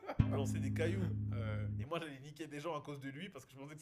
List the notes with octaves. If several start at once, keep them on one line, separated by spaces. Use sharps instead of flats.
D2 G#2 C4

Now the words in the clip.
Ils me lançaient des cailloux. Et moi, j'allais niquer des gens à cause de lui parce que je pensais que